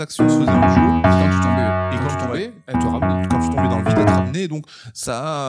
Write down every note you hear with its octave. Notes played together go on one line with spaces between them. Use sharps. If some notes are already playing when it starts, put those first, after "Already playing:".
B2 D#3
F#2
E2
F#2
E2
F#2
E2
F#2
E2
F#2
A2
G#2
F#2